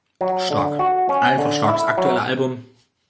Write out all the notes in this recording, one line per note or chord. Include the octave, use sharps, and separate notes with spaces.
F#3
D3
F#4
C#4
D3
E4
F#3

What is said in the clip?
stark. Einfach stark. Das aktuelle Album,